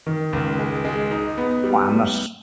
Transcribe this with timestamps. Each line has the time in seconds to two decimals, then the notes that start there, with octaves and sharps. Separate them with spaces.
0.07 D#3
0.33 C#2
0.59 G#3
0.85 G#3
1.11 D#4
1.38 B3
1.64 G3
1.89 G3